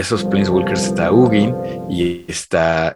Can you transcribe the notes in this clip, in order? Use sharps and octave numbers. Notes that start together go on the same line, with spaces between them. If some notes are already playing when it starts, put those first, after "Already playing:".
G1 C2 G2 F3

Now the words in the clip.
esos Planeswalkers está Ugin y está,